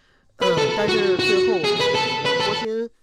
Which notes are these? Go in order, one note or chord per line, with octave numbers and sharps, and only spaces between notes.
B4
A4
F#4
F#4
G#4
B4
A4
B4
A4